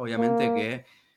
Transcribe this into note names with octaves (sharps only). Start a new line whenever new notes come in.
A#3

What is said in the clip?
Obviamente que